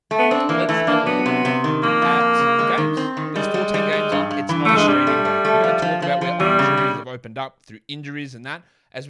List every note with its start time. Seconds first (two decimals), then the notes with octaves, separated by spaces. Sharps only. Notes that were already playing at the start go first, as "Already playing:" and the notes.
0.11 A3
0.19 B3
0.31 C4 D4
0.49 E3 A#3
0.69 E3 A3
0.87 A#3 D4
1.06 F#3 B3
1.26 C3
1.45 C3
1.64 D#3
1.83 F2 A#3
2.02 F2
2.20 F2
2.39 C#3
2.59 G#3
2.78 D#3
2.97 C4
3.17 D#3
3.35 G3 G#3
3.54 G3
3.74 G3
3.93 G3
4.12 G2
4.31 G2
4.49 E3
4.65 G2 A3
4.76 G#3
4.87 C3 G3
5.07 A3
5.25 A3
5.45 A3
5.64 F3
5.82 F3
6.02 F3
6.21 F3
6.40 E2 G3
6.59 C#3
6.77 C#3